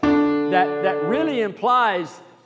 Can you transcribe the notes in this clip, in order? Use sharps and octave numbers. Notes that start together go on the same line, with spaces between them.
D3 D4